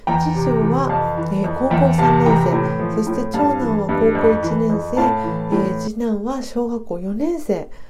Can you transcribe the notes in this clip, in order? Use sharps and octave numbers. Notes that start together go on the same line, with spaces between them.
E2 G5 A#5
C3
E3
F2 F5 A5
E3
F2
E2 E5 G5
C3 F5 A5
E3 G5 A#5
A2
F3
A2
G2 F5 A5
E3
G2
F2
E3
F2
A2 F5 A5
E3
A2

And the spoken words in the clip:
次女は、えー、高校3年生。そして長男は高校1年生、え次男は小学校4年生。